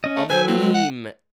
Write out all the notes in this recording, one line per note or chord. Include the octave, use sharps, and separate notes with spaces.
C#4 D#5
A3
F#3 A4 B4 C5 G#5
A#3 C4
G#3
F#5